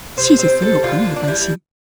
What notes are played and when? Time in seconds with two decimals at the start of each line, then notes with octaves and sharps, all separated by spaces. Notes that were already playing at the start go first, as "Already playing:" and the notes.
0.17 C3 C5
0.38 C4 C5
0.61 G3 A4
0.83 D3 F4
1.05 A#3 D4
1.16 D4
1.28 G3 E4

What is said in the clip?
谢谢所有朋友的关心。”